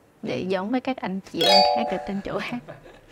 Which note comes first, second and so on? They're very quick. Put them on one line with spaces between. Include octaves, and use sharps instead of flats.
B4 F5 D5 G#5 F#5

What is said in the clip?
để giống với các anh chị em khác ở trên chỗ khác